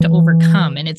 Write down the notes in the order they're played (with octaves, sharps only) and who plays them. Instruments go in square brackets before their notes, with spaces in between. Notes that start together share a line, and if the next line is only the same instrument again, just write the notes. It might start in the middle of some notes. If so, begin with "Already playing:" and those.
[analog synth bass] E3